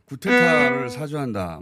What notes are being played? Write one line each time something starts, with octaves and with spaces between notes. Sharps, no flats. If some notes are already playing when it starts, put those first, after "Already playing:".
B3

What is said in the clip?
구테타를 사주한다.